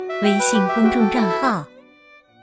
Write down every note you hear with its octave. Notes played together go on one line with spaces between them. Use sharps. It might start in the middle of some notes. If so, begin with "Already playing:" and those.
Already playing: F#4
E5
G5
B4
G4
E5
F#4 G5
A4
E4
E5